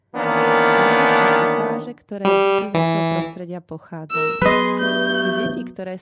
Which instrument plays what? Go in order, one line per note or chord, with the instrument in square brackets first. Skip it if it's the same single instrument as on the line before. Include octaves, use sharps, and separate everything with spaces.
[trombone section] D#3 E3 A#3 B3 C#4 D4
[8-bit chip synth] G3
E3
[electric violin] A#4 E6
[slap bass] F#3 B3 [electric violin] G#4 C6 [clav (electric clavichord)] B4 D#5
[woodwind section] G2 A3 [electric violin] G6